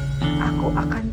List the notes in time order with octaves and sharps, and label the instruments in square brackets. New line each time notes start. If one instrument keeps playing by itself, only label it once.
[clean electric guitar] E2 D3